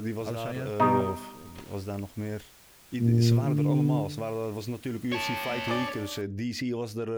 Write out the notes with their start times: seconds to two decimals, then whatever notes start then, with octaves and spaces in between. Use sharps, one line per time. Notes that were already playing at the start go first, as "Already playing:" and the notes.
0.80 B2 G3 D#4
3.00 A#2
3.43 D3
5.12 C#5 A5
5.68 D4 G#4 D5